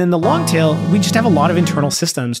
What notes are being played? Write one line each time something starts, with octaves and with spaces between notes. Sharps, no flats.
A2 E3 G#3 A#3
G#2 F#3
A#3 C#4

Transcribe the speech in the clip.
then the long tail, we just have a lot of internal systems